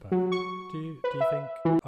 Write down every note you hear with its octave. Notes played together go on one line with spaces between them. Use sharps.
F#3
C#6
B4
E5
E3